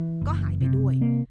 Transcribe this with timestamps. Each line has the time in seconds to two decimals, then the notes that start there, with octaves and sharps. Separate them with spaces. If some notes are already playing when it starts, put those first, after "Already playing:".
Already playing: E3
0.21 F#1
0.61 C3
1.01 A#3